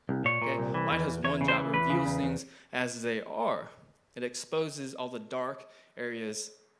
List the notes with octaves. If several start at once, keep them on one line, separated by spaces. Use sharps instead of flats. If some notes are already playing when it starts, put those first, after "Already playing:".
C2
A#2 C#5
A#2
C2
E3
E2
E2
E2 C#5
C#3
C5
E3
E2 B4
C#3
E2
E2